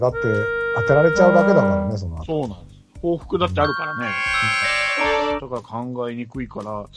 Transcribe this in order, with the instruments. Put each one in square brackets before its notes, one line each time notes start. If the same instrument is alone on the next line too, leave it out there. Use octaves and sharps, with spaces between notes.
[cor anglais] A#4
[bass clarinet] G3
[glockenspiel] C#6 F6 G6
[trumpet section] C5 C#5 G5
[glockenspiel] E6
[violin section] D5 [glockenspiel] A#6 E7
[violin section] D4 A4 D5 [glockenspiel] A#5 D6 D7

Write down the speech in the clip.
だって、当てられちゃうだけだからね、その後。そうなんです。報復だってあるからね。だから考えにくいから、